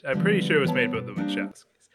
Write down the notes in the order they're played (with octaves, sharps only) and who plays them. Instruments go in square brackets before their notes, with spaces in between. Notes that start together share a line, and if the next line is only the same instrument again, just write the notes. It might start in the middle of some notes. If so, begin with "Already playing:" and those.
[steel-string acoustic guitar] D3 E3 F3 G3 G#3 B3
E3 B3 C#5 A5
B2
G3 A#3 C4 D4 D#4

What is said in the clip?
I'm pretty sure it was made by the Wachowskis,